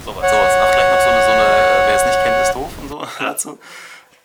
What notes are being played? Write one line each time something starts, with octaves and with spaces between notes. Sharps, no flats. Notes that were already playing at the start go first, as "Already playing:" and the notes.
C#5 F#5